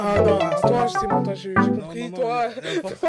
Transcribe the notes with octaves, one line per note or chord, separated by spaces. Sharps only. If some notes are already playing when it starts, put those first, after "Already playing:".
F#2 E3 A3 E5
D5
E5
D5
C#3 F#3 A3 E5
F#4
G4
C#3 F#3 B3 A4
A2 G3 B3 G4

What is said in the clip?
Ah non, toi, c'est mon, toi, j'ai compris, toi.